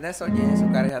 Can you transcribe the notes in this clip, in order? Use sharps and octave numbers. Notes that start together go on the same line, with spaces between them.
F2 A#2 G#3